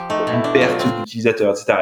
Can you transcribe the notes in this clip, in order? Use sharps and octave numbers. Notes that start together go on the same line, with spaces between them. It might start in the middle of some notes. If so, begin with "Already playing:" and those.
Already playing: F3 G4
A3 D#4
B2
E4
D4
F4
F#3
C4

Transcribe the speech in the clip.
une perte d'utilisateurs, etc.